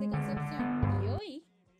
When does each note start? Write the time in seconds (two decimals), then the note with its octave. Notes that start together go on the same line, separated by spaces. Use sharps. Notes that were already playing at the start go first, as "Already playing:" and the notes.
Already playing: G#3
0.14 D3
0.37 D3
0.59 B3
0.82 G2